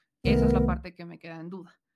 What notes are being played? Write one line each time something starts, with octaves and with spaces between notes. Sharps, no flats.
C2 D#3 A3 B3 A#4